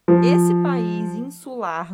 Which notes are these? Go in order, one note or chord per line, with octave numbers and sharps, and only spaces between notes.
F3